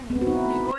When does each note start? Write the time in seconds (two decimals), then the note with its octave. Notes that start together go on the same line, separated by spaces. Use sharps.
0.10 B3
0.16 C4
0.21 F#4
0.27 D#4
0.33 E4